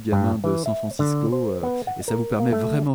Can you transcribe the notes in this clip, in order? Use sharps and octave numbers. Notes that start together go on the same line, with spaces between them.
G2
E3
E5
D3
C5
B3
F#5
A#4
A#3
A3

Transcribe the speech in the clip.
gamin de San Francisco et ça vous permet vraiment,